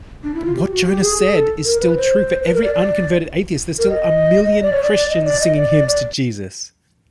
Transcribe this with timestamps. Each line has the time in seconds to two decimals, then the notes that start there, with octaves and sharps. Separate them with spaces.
0.24 D4
0.34 E4
0.45 F4
0.56 G4
0.71 F#4
0.87 G4
1.02 G#4
1.18 G#4
1.33 A4
1.65 A#4
1.80 B4
1.97 C5
2.43 B4
2.54 A#4
2.64 D5
2.74 D5
3.79 A#4
3.89 D#5
4.62 D5
4.73 C#5
4.83 D5
4.94 D5
5.09 D#5
5.24 D5
5.41 D#5
5.56 D5
5.88 D5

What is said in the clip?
But what Jonah said is still true for every unconverted atheist. There's still a million Christians singing hymns to Jesus.